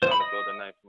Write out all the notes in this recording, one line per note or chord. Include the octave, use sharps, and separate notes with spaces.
C5
B5
D#5